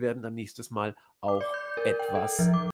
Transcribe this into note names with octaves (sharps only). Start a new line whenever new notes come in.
D6
D5
G6
A#4
G5
A4
F3
D6